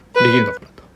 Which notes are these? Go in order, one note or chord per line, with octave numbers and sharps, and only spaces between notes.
B4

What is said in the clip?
できるのかなと。